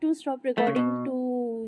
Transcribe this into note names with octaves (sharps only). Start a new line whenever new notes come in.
A3
C#3
B2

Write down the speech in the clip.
to stop recording to